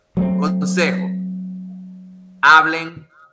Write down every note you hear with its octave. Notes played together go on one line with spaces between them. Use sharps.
F#3 A3 C4